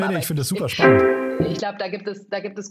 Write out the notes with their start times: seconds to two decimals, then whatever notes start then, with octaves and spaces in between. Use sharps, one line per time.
0.80 C4 E4 G4 A4 G#5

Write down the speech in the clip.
nee, nee, ich finde das super spannend ich glaube, da gibt es, da gibt es